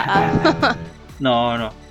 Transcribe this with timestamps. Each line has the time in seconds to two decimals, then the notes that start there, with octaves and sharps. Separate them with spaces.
0.14 E2 G#4 G5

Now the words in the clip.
ah. no, no.